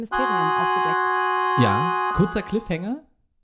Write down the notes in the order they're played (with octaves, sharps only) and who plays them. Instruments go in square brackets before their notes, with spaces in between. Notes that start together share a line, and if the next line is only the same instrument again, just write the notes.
[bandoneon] F#4 G#5 C6 D#6 F#6